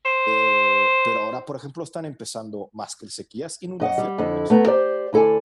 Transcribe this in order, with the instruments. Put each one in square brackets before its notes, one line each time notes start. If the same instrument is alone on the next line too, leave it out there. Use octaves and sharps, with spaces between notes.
[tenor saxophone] C5
[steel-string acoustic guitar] F#2 D#5 F#5
G3
F2 D3 E4
A3 B3 A#5
G4 C5 D5
D2 E4 A4 D5 G#5